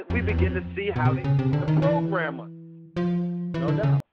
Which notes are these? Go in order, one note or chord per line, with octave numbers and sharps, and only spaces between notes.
F2
E2
F2
B2
C3
C#3
C3
D3
D#3
E3
F3
E3
D3
C#3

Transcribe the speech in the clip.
we begin mm-hmm. to see how they the programmer. No doubt.